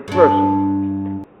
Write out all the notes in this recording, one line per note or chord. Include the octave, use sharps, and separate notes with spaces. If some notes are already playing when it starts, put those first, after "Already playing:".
G2 D4